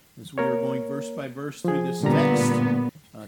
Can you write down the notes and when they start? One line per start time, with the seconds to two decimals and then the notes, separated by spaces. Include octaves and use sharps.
0.38 A#3 A#4 C#5
1.65 F3 G#4
2.03 A#2 D3 G3 B3 A#5